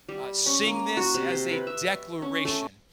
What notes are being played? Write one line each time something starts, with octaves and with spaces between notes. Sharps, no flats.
G3
C#4
A#3
F#4
C3
C5
B4
E5
C#4
A3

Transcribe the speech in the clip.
uh, sing this as a declaration.